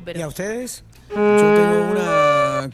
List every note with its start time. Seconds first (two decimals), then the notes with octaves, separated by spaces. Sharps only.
1.14 G#3
2.08 D5